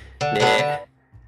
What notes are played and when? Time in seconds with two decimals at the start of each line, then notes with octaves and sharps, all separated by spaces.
0.21 D3
0.40 F#3 B3 D4
0.58 D3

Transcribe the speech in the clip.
で、